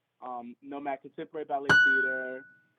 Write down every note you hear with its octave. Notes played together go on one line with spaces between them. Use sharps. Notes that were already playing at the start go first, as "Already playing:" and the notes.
F#6